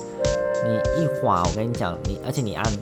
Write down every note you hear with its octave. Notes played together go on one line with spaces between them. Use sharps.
C5 D5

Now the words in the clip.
你一划，我跟你讲，你而且你按